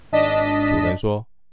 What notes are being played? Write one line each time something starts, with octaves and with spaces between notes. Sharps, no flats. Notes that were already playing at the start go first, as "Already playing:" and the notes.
G#1 D4 D#5 A5 B6